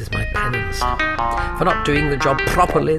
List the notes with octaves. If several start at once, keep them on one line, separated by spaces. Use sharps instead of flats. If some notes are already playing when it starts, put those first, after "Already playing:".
D#5
G#3
G4
B2
D#4
A#2
F3
A3
G4
D#3
G4
D2